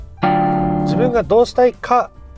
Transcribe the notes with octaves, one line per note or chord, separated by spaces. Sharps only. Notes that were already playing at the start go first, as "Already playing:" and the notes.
D2 F#3 D4 F4 D5 G5